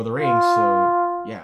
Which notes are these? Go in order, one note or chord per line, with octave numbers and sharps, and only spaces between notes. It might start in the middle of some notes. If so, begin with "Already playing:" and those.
F4